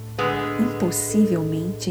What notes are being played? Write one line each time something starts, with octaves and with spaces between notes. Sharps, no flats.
D3 G#3 B3 B4
A4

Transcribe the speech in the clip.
impossivelmente